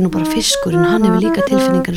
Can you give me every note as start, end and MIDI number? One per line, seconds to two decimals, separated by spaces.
0.10 0.41 63
0.50 0.64 73
0.71 0.97 65
1.00 1.22 57
1.22 1.37 64
1.38 1.49 73
1.49 1.80 60